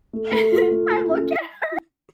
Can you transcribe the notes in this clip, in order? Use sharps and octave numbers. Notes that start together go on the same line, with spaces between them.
A3
A3
F4
A3
F4
C#4